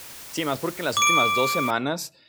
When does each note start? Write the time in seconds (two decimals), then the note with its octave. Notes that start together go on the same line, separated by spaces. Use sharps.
0.97 D6
1.02 D7
1.07 D6